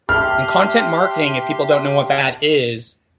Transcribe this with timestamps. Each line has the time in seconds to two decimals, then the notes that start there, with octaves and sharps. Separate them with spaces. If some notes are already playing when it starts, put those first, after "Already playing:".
0.09 G4 E5 A5 C6 F6